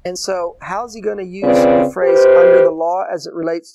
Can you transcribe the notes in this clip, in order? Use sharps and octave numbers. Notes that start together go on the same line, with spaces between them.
C#3 C4 F4 B4 D5
G4 B4 C5